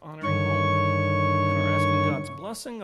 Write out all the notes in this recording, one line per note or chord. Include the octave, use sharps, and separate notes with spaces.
G2 D3 D#3 C#5 C#6